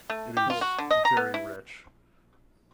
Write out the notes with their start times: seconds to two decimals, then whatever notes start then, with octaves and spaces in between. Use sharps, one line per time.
0.10 A3
0.37 G4
0.50 F4
0.61 F#4
0.78 D3
0.91 D#5
1.05 A#5
1.17 B3
1.34 E4